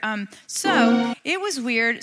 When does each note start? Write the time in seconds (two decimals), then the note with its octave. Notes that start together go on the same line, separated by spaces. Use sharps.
0.65 D#3 A#3 C4 A#4 F#5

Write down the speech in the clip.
Um, so it was weird.